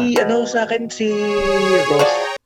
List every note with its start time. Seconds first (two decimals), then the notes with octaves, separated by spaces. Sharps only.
0.16 B2
1.04 G#4 C#5
1.99 F3 F#4 D5 G5 A#5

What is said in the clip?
ano sa akin, si Ross,